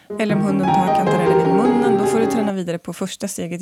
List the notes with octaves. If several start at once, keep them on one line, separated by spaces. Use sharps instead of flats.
G#3
D#3
C#4
G#5
D#3 G5 A#5
G#3 D#5 G5
D#3 G#4 C5
G3 G4 A#4
C#4 G4 A#4
A#3 G#4
C3 G4
G3 G#4
C#4 G#4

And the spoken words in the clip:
eller om hunden tar kantarellen i munnen, då får du träna vidare på första steget